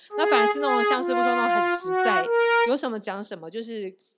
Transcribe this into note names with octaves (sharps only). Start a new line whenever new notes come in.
G#4
G#4
F4
F#4
A#4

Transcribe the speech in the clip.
那反而是那种像师傅说那种很实在，有什么讲什么，就是